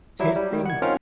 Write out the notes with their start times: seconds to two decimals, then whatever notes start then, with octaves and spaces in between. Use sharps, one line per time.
0.20 F#3 G3 E4
0.36 G3
0.53 D#3
0.66 F#5 G#6
0.82 C4 C#4 D#4 F4 A#4